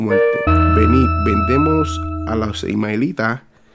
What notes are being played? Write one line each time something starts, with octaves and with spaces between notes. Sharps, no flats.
A#4 D5
E2 D#4 E5 E6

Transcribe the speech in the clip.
muerte? Venid, vendemos a los ismaelitas